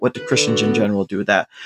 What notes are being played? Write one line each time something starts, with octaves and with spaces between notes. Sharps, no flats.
B4
D3
F#4
B3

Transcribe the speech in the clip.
What do Christians in general do with that?